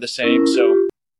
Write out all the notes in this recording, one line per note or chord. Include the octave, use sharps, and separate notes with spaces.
C#4 E4 A#4
F4 G4